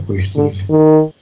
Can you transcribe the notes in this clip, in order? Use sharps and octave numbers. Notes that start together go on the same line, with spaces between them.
D3
D#3